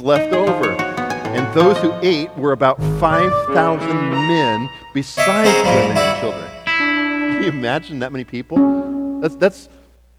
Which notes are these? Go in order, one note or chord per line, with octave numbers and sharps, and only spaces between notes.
D#4
G#4
F3
C#5
F#4
B3
G#5
A2
F#4
F3
D#5
G#1
D5
C#3
E3
A#5
C#5 D#5 E5 D6
C4 C#4 F#4 G#4 A#4 C5
G#2 F3 G3
E4 F#4 D5
E4
D4
C#4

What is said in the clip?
left over. And those who ate were about 5,000 men, besides women and children. Can you imagine that many people? That's, that's,